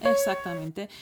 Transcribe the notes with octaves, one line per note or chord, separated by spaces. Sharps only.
C#5